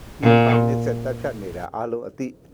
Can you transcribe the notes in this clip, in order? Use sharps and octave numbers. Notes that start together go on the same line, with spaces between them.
A#2